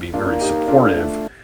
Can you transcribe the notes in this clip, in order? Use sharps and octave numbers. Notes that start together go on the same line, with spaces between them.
A#3 D4 F4
D#4 G4
D4 F4
A3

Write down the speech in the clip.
to be very supportive